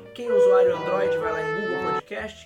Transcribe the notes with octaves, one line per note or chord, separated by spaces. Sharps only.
B4
F#2 D#3 G3 B4
A4
C2 C3 F#3